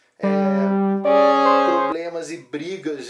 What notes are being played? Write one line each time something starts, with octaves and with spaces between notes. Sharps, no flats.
G3
C#4 G#4 D5
C5